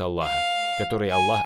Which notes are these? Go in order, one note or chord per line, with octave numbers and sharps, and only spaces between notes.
F5
G#5